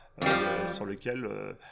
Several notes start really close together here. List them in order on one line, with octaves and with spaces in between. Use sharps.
F2 G3 F3